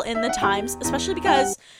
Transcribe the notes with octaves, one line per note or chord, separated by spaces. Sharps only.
E5
F#5
E2 G4 G5
E2
G3 G5
F#5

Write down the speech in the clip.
in the times, especially because